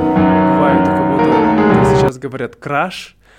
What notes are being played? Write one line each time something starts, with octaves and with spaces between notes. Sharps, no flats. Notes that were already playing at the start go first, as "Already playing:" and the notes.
Already playing: F#2 D#3 F#3 B3 B4
F#2 D#3 F#3
F#2 D#3 F#3
F#2 D#3 F#3 A#3 A#4
A3 A4
A3 A4
G#3 G#4
C#2 B2 F#3 G3 G4